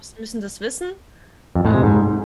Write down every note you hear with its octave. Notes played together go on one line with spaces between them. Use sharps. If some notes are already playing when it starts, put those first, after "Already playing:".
F2
A2
C3
G#2